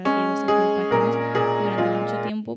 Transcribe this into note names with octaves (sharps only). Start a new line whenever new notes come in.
G#3 C#4
G#3 G#4
A#2 A#4
A#2 G#4
G#3 F4